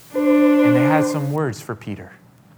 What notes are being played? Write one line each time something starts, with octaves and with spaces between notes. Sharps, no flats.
D4 C5